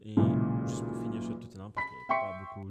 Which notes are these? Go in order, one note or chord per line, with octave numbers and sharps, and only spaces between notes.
B1 A#2 C#3 E3 G#3
B5 B6
E5 G5 C6 C#6 B6 C#7